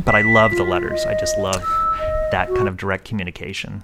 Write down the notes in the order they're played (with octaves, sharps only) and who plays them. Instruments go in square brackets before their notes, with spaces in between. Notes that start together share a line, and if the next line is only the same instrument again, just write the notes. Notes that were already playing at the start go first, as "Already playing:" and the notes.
[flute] B6
F4
D#5
E6
D#5
F#4